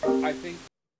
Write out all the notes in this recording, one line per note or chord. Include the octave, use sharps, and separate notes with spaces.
C4 G4 A#4 D#5